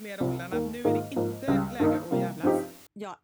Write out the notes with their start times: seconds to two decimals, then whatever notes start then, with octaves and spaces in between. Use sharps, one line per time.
0.20 C2 C3 F3
0.52 D#2 D#3 A#3
0.84 G#2 D#3 A#3 F4 G#4
1.16 G#2 F3 A#3
1.48 C#2 C#3 G3
1.80 G2 D#3 A#3 D#4
2.11 C3 G3 A#3 F4
2.43 G2 F3 C4 D#4 G4